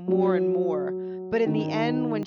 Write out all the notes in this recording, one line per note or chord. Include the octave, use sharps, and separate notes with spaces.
F#3
D#3